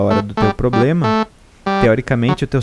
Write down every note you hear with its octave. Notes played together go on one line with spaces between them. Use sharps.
A3
A3
G3
G3
A3
G3
F#3